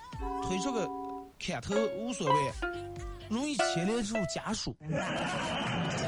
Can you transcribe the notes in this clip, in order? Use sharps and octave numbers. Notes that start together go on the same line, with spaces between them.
C#4 G4 G#4 F#5 B5
C#4 C#5
C5 B5
F4
F4 D5 E5 F#5
E5